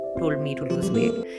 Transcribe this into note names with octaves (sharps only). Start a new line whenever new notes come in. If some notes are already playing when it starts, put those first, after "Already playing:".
F3 F4
G3 G4
A#3 A#4